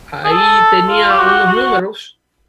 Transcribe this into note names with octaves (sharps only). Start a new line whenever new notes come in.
G#4
A4
F4
G4
F#4
F#4